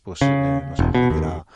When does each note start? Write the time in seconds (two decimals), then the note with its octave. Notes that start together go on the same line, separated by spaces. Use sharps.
0.21 C#3
0.79 E1
0.95 B2
1.10 D#2